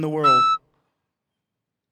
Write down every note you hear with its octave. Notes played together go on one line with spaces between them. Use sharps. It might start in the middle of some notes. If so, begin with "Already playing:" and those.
E6